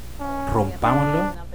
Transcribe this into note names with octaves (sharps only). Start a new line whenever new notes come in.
C#4
D4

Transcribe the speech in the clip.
rompámoslo.